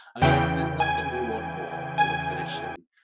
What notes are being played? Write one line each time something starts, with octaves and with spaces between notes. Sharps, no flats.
E2 C#3 E3 G5
G#5
G#5